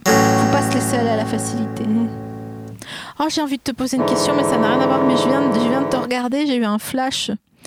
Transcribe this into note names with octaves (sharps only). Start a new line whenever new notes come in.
A1 A2 F#3
G#2 D3 E3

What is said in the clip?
faut pas se laisser aller à la facilité. Mhm. Oh, j'ai envie de te poser une question, mais ça n'a rien à voir. Mais je viens, de- je viens de te regarder, j'ai eu un flash.